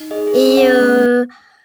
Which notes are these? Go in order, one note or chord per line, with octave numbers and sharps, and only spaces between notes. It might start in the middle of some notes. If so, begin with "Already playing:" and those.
Already playing: D#4
G#4 D#5
G#4
C#4
F#5
C#4
A3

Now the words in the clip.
et euh,